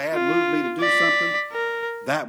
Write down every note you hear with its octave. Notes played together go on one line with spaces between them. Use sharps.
F4
D5 B6
A#4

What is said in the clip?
had moved me to do something, that